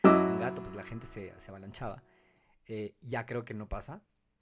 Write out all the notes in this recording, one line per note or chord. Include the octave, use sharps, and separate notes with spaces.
F#2 F#3 E4 D#5 D6 E6